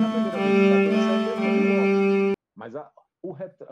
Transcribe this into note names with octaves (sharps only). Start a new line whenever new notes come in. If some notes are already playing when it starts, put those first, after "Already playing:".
Already playing: A3
G3
A3
G3